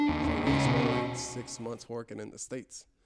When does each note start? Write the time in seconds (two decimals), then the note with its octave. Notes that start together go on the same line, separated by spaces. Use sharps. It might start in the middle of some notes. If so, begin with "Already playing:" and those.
Already playing: D4
0.09 D#2
0.27 D#2
0.46 C#2 C#4
0.65 B2